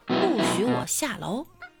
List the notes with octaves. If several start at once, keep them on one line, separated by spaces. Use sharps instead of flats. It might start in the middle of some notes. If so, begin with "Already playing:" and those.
B2 F#3 B3 E4
B2 F#3 B3 E4
B2